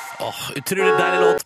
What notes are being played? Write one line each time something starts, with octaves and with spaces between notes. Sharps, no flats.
F#3 C#4 F#4 A4 C#5
A4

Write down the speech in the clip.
Åh, utrolig deilig låt